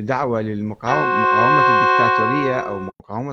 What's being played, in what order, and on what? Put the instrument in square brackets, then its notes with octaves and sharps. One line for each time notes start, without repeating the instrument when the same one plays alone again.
[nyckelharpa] F#4 C5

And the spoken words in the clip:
دعوة للمقاومة الدكتاتورية أو مقاومة